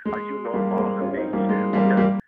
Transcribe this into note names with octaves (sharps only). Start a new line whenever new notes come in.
G#3
G3 A#3
A#3
G#3 C4
C#4 F4
C#4
C4 D#4
G3 A#3
G#3
G3 A#3
G3 A#3